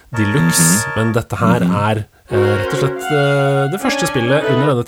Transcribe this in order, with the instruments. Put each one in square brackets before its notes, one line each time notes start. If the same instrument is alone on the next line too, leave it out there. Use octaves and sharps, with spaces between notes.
[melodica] A#4 C#5 D#5 A5
[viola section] C#4 F#4 A#4 C5
F5 F#5
C#4 D4 G#5
D#4 A4 B4 E5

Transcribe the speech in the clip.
Deluxe, men dette her er uh, rett og slett uh, det første spillet under denne